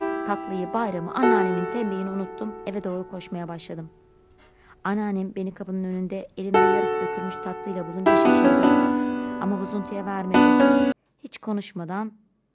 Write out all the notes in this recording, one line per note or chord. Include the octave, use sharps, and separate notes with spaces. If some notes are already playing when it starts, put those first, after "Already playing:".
Already playing: E4 G4
F#4 A4
F#4 A4
E4 G4
B3 D4
C#4
B3 D4
B3 D4
C#4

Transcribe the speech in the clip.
Tatlıyı, bayramı, anneannemin tembihini unuttum. Eve doğru koşmaya başladım. Anneannem beni kapının önünde elimde yarısı dökülmüş tatlıyla bulunca şaşırdı. Ama bozuntuya vermedi. Hiç konuşmadan